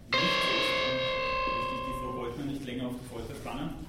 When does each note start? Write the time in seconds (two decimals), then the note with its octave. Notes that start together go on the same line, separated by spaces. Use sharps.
0.14 C5 C#5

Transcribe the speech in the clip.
nicht so ist, dann möchte ich die Frau Goldner nicht länger auf die Folter spannen